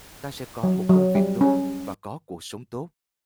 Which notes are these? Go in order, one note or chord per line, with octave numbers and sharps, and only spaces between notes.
F#3
F#3
G3
C#4